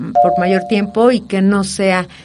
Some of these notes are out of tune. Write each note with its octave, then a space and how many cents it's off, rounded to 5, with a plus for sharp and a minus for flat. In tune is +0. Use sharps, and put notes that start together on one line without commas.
D5 +0 F5 +20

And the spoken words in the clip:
por mayor tiempo y que no sea